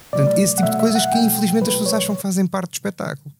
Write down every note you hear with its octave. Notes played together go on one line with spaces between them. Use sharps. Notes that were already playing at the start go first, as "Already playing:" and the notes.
B2 F#3 A3 D5
F#5
B2 F#3 A3 E5
E5
F#5
B2 F#3 A3 G5
B2 F#3 A3 B4
C#5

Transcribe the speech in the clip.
Portanto, esse tipo de coisas que infelizmente as pessoas acham que fazem parte do espetáculo.